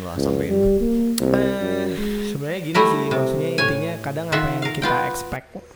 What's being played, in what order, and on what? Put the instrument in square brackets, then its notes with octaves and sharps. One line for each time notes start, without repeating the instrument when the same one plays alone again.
[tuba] C#2
G3
A#3
C2
F#2
G#3
[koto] G3 A3 E4 A#4
C3
A2 C#5 G#5
D#3 F4 E5 F#5
A#4 F5
B3 F4 G5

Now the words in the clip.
lo sampein? Eh, sebenarnya gini sih maksudnya intinya kadang apa yang kita expect,